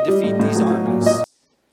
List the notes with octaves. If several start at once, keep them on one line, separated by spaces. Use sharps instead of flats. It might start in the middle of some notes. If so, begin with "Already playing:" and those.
Already playing: D#5
G3
A2
A2
F#3
F#3
A#2
A#2
D#5